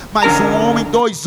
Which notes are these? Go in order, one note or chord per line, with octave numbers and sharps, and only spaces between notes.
D3 C#4 A#4 A#5